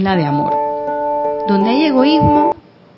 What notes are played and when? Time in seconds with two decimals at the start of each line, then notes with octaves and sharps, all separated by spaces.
0.13 D4
0.50 A4 D5
0.87 D4
1.24 A4 D5
1.61 G3
1.98 D4 A4
2.35 G3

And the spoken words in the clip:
la de amor. Donde hay egoísmo,